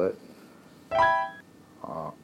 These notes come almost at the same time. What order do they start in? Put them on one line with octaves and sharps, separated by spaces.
E5 G5 B5 G#6